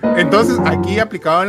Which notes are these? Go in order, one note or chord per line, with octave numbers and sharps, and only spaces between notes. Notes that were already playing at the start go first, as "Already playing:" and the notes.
A#3 B4 D#5
C#4
F3
F#2
F3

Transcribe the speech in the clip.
entonces aquí aplicaban